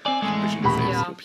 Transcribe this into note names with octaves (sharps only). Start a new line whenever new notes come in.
C4 D5 G#5
E2 A2 G#3 A3
D#1 B2 B5